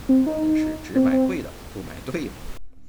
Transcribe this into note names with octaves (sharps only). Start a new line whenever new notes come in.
C4
D#4
C4
C4